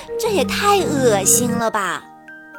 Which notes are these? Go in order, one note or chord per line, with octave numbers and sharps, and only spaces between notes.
A#4
F#2 D#3 G3 A4
C#3 F#3 A3 C#4 E4 A#4
A#4
A2 E3 G3 B4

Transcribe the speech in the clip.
这也太恶心了吧。